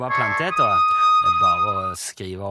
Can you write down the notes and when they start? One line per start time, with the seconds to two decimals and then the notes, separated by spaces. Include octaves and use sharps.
0.09 A4 D5 E5 G#5 C6 C#6
0.50 D#6